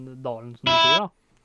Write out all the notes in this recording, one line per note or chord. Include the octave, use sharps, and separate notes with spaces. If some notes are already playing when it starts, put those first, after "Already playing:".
E4